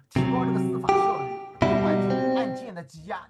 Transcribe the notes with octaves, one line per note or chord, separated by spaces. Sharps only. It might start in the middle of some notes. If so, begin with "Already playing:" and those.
C3 F#3
G4
B2 G3 E4
D#4
C4